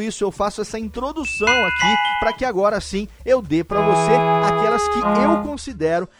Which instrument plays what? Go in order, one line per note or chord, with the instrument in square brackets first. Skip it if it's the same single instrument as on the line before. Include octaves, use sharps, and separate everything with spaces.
[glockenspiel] E7
B5 F#6 C7 D#7
G#5 B5 B6 C7 F#7
G7
[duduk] E3 [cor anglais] G#4
[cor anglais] F3 [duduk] G#3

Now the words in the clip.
isso, eu faço essa introdução aqui, para que agora sim eu dê para você aquelas que eu considero